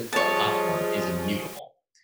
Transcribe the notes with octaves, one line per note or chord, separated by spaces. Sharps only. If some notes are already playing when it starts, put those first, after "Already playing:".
F3 G3 G#3 C#5 A5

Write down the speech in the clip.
into our platform is immutable.